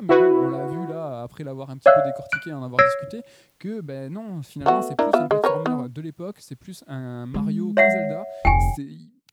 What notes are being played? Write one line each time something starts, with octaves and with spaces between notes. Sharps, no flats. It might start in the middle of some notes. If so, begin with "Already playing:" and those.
E4 F#4 B4
C#5 D5 E5 F5 E6 F#6
F#6 D7
C#5 E6 G#6 A#6 C7 D7
A3 B3 F#4
D4 E4 A#4
B3 F4 E5
G#3
A#4 B4 C#5
B3
G#3
C#5 E5 F#5
F1 D2 G5 G#5